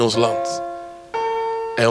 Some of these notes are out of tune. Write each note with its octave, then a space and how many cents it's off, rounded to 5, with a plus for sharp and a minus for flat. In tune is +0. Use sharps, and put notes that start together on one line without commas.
F4 -25 C#5 -40
F#4 +0 A4 +45